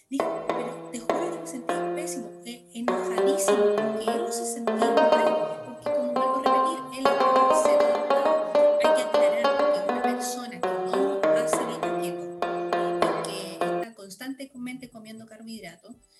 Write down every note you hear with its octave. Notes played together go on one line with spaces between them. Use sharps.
E3
E3
E3
F3
F#3
G3
G#3
A3
A#3
A3
A#3
D#4
D#4
D#4
D4
C4
C4
C#4
C4
C4
D#4
D4
D4
D4
C#4
D#4
D4
D#4
D4
C#4
D4
B3
B3
F#3
G3
D#3
E3
F3
F3
F3
E3
F3